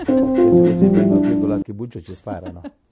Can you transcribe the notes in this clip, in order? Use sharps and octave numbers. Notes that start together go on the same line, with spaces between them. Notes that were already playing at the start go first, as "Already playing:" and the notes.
C4
C4
F4
F3
F3
G3
E4
D4